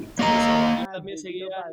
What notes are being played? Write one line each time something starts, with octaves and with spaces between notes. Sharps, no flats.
A#3 D#5 A#5